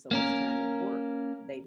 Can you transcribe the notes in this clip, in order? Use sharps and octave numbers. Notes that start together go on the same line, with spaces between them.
A#3 C#4 A#4